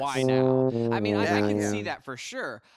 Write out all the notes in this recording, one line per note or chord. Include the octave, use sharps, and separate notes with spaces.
C3
A#2
G#2
G#2